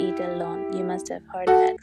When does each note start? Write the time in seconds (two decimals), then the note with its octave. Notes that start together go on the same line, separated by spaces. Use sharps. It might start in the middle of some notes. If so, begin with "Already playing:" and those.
Already playing: E4 G4
1.47 F#4 A4